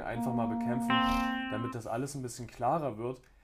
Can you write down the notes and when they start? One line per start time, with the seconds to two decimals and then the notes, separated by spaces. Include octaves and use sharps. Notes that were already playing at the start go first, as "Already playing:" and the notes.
0.13 A#3
0.90 C4